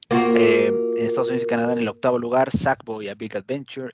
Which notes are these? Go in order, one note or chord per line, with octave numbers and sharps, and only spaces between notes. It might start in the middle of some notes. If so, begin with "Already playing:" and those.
A#3 F4 F#4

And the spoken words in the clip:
Eh, en Estados Unidos y Canadá, en el octavo lugar, Sackboy A Big Adventure.